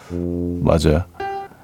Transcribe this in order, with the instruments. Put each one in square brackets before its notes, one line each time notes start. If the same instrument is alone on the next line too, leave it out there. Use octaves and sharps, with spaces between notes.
[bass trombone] F2
[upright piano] G4